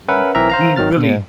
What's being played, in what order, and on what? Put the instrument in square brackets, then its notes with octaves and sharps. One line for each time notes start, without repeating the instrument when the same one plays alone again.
[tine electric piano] C#4 A#4 B4 E5 F#5
B1 E3 C4 A#4 E5 A#5
C5 F5 A#5
G#1 D#3 F#3 F6 A6